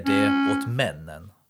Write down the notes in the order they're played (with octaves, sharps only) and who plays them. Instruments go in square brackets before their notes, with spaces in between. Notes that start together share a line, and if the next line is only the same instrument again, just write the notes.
[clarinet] C#4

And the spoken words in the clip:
det åt männen,